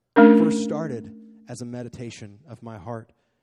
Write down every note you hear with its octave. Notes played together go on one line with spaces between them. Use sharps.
A3 C#4 D4 A#4